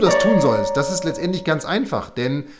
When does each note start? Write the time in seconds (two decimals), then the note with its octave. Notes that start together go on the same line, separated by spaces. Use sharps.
0.06 C#5 D5 A#5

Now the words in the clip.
das tun sollst, das ist letztendlich ganz einfach, denn